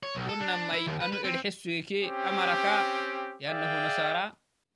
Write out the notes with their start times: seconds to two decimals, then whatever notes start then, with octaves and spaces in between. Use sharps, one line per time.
0.03 C#5
0.15 B1
0.29 A4
0.40 D4
0.54 D4
0.73 E4
0.87 D#2
1.01 B4
1.12 B4
1.24 C4
2.03 C4 C#4 G4
3.48 G#4 D5 E5 F5 G5